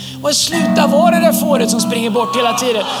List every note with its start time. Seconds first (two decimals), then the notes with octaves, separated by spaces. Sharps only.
0.52 F#3 G3 A#3 D#4 E5
2.16 C#6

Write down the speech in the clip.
Och sluta vara det där fåret som springer bort hela tiden.